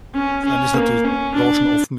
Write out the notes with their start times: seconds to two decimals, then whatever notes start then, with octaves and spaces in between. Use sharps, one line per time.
0.14 C#4
0.45 C#4
0.74 A#3
1.04 C#4
1.35 D4